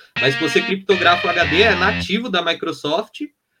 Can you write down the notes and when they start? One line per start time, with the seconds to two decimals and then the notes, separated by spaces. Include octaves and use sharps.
0.17 A#3
0.92 D5 D#5
1.43 F2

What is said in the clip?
mas você criptografa o HD, é nativo da Microsoft,